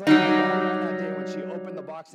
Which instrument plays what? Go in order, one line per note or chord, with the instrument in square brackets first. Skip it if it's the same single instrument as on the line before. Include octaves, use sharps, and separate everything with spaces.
[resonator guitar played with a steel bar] F#3 G3 D#4